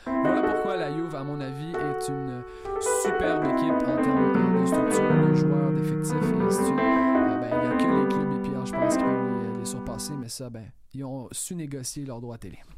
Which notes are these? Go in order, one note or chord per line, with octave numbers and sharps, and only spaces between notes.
C4 E4
D#4 F#4
F#4 A4
F#4 A4
G4
A4
G4 B4
F#4 A4
D#4 F#4
C4 E4
B3 D#4
D#4
A3 C4
C4
G3 B3
F#3 A3
A3 C4
B3 D#4
A3
G3 B3
D#3 F#3
B3
F#3 A3
G3 B3
A3 C4
C4 E4
C4 E4
D#4 F#4
B3 D#4
A3 C4
G3 B3
E4
D#4
C4
G3 B3